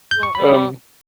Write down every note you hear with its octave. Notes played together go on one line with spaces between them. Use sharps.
G6
C#6
B5